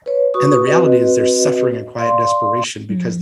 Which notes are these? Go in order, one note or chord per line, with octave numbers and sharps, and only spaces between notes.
B4 C#5
F#4 B4 C#6 D#6
C4 F#4 B4 D#5
D5 F5 C6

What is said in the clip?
And the reality is they're suffering in quiet desperation because mm.